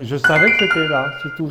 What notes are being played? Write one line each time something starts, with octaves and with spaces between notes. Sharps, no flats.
F#6
C7
D7
F7
F6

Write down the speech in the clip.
Je savais que c'était là, c'est tout.